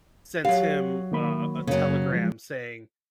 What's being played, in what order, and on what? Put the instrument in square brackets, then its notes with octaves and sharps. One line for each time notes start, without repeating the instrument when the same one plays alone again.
[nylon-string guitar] F#3 F5 [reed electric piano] G4
[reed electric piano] D#3 A#3 B5
[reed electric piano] F#2 A#3 [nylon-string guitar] C#3 F#3
[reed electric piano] F3 G#3